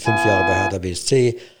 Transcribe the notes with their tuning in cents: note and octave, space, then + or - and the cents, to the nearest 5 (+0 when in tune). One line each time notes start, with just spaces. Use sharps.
B3 -15 E4 +40 G#5 +25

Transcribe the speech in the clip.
fünf Jahre bei Hertha BSC